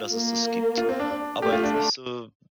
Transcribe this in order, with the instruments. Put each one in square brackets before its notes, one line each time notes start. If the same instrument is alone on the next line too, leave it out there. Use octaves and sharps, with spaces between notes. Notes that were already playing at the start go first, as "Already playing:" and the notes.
Already playing: [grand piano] F4
[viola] A#3
[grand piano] F4
C4
D4
D4
[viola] A3 [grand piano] G4
[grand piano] F4
D4
D4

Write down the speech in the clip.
dass es das gibt. Aber jetzt nicht so